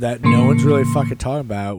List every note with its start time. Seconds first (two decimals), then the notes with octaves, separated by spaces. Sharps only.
0.23 A2 C#3 E3 A#3 C6 C#7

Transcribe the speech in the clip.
that no one's really fucking talking about,